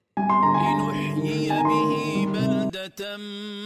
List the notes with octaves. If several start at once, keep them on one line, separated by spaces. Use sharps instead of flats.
G3 G#5
C6
D3 A#5
G#5
D3 A#5
D3
D#3
D#3
G#5
A#5
D#3 C6
D#3
G3
C3